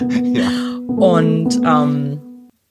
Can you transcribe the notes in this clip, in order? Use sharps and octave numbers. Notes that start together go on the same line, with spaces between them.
B3
B3
A3
B3